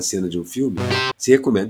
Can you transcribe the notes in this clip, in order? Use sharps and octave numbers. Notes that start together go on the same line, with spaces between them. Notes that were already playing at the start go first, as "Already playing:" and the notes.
G2 B2
G4 C5